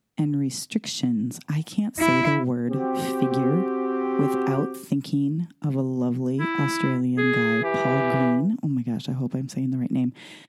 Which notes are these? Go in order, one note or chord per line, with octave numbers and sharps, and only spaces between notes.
E4
C4 F#4 G4
E4
G#4
E3 G4